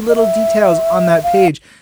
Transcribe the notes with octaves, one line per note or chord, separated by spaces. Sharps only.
D#5
E5
F5